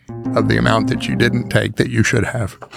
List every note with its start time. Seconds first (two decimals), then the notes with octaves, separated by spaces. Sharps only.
0.09 A#2
0.25 A#2 C4
0.38 C4
0.43 A#1
0.51 A#3
0.60 A#2 C4
0.77 A#2 C4
0.94 C2 A#3
1.11 A#2 G3
1.29 A#2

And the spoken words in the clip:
of the amount that you didn't take that you should have.